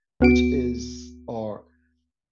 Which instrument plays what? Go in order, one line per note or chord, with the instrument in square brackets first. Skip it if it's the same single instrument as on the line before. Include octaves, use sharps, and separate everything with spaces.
[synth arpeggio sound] D2 B3 F#4 D7